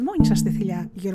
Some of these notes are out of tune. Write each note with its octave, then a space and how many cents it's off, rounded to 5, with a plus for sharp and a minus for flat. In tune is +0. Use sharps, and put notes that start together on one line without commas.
D#3 +0 A3 +0 D4 +0